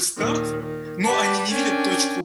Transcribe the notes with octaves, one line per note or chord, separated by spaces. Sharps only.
D#2 A#2 D#3
D#3
G4 B4 D5 F#5 A5
C#4 D4 A#4 G5 G#5